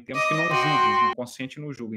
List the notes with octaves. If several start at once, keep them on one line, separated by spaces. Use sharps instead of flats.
D#5 D6 A#6
F#4 G5 C6